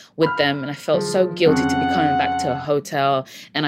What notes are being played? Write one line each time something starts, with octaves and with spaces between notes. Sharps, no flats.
B5 F6
F3 G#3
F2 C#3 F#5